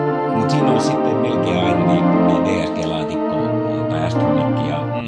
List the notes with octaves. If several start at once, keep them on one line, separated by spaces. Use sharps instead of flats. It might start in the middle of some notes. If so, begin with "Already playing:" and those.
Already playing: D3 F4 A4
C4
D3
A3 D#4 G4
C4
A2
F3
F3 D4 F4
D#4
C4 D#4
D4
A3 D#4
A3
A3
A3
A3 D#4
A#2
A#2
A#2
C4 D4
A#2
A#2